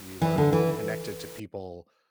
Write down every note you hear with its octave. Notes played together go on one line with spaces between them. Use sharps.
E3
D3
E3